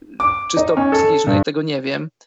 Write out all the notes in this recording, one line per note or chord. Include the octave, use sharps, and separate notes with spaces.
D6
D#4
C#4
A4
G2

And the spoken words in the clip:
czysto psychicznej, tego nie wiem,